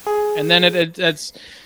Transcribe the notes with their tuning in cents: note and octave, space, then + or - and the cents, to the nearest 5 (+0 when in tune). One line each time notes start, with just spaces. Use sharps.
G#4 +10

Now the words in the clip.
And then it, it it's